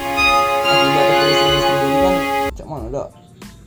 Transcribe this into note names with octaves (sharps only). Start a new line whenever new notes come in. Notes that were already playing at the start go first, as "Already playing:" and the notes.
Already playing: C#4 F4 G#4
D#6
C#4 F4 G#4 F6
F#6
C#4 G#4